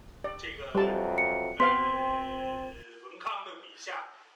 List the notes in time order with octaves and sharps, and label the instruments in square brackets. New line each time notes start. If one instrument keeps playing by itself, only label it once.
[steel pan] D5
[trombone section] F2 E3 F#3 [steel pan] G3 A5
[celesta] C#7
[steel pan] B3 C5 F5 [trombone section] C4 [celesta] C6 B6